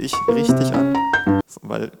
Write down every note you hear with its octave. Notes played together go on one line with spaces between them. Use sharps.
C#6
A#3
C3
C#4
A#5
G6
G2